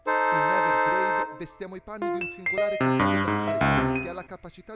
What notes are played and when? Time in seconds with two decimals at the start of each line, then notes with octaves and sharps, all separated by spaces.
0.07 D#4 A4 C5
2.02 F4
2.21 E7
2.46 C7
2.58 D#5
2.80 C3
2.99 G2
3.27 G#2
3.48 E5
3.61 C#2
3.77 C3
3.96 D#7